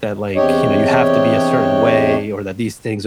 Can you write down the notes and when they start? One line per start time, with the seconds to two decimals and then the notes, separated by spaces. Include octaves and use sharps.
0.36 E2 C3 D4 G4 C#5 D#5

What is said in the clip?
That like you know you have to be a certain way or that these things